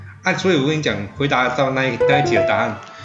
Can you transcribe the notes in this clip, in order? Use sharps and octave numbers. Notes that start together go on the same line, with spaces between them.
B4
F#5
F4
E5